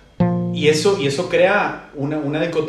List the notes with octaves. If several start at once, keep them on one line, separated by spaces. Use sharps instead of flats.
A#2 F3